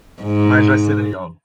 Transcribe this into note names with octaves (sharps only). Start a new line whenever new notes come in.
G#2